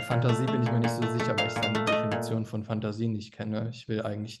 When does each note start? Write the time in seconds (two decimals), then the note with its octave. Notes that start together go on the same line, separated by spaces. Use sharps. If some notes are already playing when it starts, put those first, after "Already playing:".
Already playing: F5
0.11 A#2
0.29 A3
0.47 A3
0.66 A#2
0.84 A#2
1.02 A3
1.20 A3
1.38 A#2 F5
1.56 A#2
1.63 F5
1.75 A3
1.87 D#5
1.92 A3
2.12 A#2